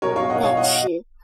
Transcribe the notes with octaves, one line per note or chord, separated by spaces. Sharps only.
B2 F#3 A#4 C#5
C#5 F5
D#5 F#5
C#5 F5
D#5 F#5